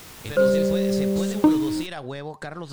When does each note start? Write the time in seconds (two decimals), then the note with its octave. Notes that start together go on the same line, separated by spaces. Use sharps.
0.37 G3 C5
1.44 D#4